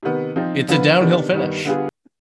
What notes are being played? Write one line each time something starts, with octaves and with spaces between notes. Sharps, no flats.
C3 D#3 B3
F3 C4 D#4
D3 F3 B3 F4 B4
C3 D#3 B3 D4
G2 D#3 G3 B3
D3 G3 B3 F4 G#4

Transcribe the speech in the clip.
It's a downhill finish.